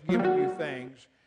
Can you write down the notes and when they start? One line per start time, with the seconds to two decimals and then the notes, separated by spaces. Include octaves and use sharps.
0.09 F#3
0.14 A#3
0.19 G3
0.24 F#4